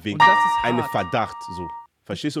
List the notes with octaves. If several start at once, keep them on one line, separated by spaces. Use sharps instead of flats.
A#5 D6 A#6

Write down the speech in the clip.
Wegen Und das ist einem hart. Verdacht. So. Verstehst du?